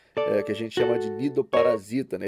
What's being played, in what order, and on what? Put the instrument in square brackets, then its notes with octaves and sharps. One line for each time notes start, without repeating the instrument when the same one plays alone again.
[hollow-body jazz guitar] A4 D5
F#4 A4
A#4 C#5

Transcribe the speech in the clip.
é, que a gente chama de nidoparasita, né?